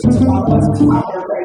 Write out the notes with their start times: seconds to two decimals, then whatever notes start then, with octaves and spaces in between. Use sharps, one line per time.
0.04 D2 A2 B3
0.16 F#2 C4
0.47 G1 D2 G#2 D3
0.80 E1 B1 A2 D4